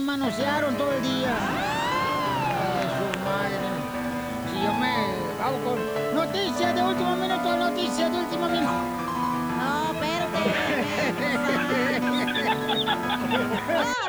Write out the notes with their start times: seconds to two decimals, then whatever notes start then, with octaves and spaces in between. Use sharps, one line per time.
0.23 G#2 E5
0.40 G#2
0.47 D5
0.56 G#2 E5
0.74 G#3
0.90 E3
1.07 G#2
1.24 G#2
1.42 C4
1.59 D4
1.75 D4
1.92 D4 C5
2.08 D4
2.25 C3
2.42 F3
2.59 F3 D5
2.76 C3
2.92 C4
3.10 C4
3.26 D3 D5
3.43 C4
3.60 B3
3.77 B3
3.94 E2 D5
4.10 B3
4.28 A2
4.44 E3
4.56 G#5
4.61 A2 A5
4.69 G#5
4.78 A2 A5
4.87 B5
4.94 D3 D5
5.12 G#3
5.28 G#3
5.45 D3
5.62 A3
5.77 A3 C5
5.87 D5
5.95 D3 E5
6.12 A3
6.30 G#2
6.46 B3
6.56 D5
6.63 G#2 E5
6.79 B3
6.97 F3
7.14 D4
7.30 B3 F5
7.47 D4
7.64 G#3
7.82 B3
7.98 G#3 E5
8.15 B3
8.31 F3 D5
8.48 E2 F5
8.56 G#5
8.65 F3 B5
8.82 F3
8.98 E3 D6
9.08 C6
9.15 B3 B5
9.23 C6
9.32 E3 D6
9.49 F2
9.66 A3
9.83 E3
10.00 A3 E6
10.16 F2
10.34 G#2 D6
10.50 D4
10.59 A6
10.67 G#3 G#6
10.84 G#2
11.01 F3
11.18 B3
11.35 D4 F6
11.51 F3
11.68 B2 E6
11.85 D4
12.02 B3
12.19 B2
12.35 A3 G#6
12.48 D3 A6
12.61 G#6
12.69 A3
12.87 F2
13.03 B3 G#6
13.20 A2
13.36 G#3 F6
13.53 B3
13.71 D4